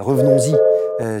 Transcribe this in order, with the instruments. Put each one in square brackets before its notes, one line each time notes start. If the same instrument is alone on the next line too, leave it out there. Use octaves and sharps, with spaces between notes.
[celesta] A4 C5 D#5
A4 C5 D#5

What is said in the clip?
revenons-y euh,